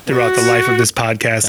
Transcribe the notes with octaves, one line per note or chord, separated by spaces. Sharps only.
F#4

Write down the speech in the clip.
throughout the life of this podcast.